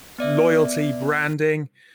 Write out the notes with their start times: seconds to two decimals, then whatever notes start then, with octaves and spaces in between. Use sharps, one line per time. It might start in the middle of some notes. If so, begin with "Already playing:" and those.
0.19 B3 D5 E5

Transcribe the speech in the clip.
loyalty, branding.